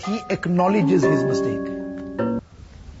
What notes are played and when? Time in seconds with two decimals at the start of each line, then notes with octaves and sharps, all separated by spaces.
0.03 F#5 D#6
0.59 A5
0.81 C#4
1.02 F#3 G3 F4 G4 C#5 D#5
2.19 A#2 E4 B4 C#5